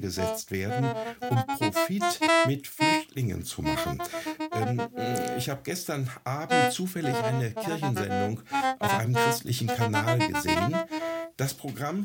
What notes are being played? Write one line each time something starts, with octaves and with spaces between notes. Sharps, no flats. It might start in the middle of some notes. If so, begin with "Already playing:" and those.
A3
B3
A#3
A3
A#3
B3
C#4
C4
C#4
D#4
E4
F4
D#4
E4
D#4
D#4
E4
F4
F4
E4
D#4
D#4
F4
C4
B3
A#3
B3
B3
B3
A#3
A3
A#3
A3
G3
G#3
G3
F#3
B3
C#4
C4
G#3
G3
A#3
B3
A#3
D4
E4
D#4
D4
D#4
E4
F4
E4
D#4
E4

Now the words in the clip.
gesetzt werden, um Profit mit Flüchtlingen zu machen. Ähm, ich habe gestern Abend zufällig eine Kirchensendung auf einem christlichen Kanal gesehen. Das Programm